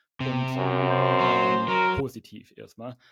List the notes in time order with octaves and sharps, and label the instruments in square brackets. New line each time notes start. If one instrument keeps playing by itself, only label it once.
[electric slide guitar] C3
[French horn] F#2
[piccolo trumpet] C5
[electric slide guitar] F#3
[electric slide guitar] F#3 [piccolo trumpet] A#4